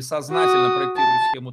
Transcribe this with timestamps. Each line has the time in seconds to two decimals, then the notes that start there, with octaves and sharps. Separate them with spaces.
0.32 F#4 D#6
0.97 A5